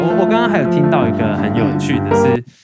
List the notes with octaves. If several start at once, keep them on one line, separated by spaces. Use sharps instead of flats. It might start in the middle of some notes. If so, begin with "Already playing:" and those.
Already playing: F3 F4
A3
A3
A3
F3
A3
G2
D3
G2
D3
D3
G2
G3 A#3 A#4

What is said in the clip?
我我刚刚还有听到一个很有趣的是，